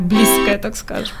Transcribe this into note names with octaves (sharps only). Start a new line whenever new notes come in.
C4 E4 G4 C#6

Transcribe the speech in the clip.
близкая, так скажем.